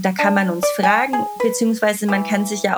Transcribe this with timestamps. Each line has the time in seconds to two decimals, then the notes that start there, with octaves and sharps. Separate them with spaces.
0.19 D4
0.63 D5
0.83 G#5
1.13 G#4
1.40 B4
2.09 E3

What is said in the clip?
da kann man uns fragen, beziehungsweise man kann sich ja